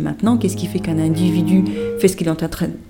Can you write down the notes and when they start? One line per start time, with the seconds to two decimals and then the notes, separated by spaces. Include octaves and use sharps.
0.23 G#2
1.14 D#4
1.74 A#4